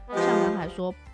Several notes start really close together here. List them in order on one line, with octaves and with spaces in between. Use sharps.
B3 G#3 G4 F3 F4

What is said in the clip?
像刚才说